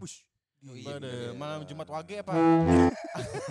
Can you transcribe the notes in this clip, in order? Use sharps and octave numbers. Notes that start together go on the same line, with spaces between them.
E3
F2